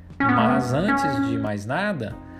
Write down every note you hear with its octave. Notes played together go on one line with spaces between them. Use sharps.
C#4
B3
A3
B3
C#4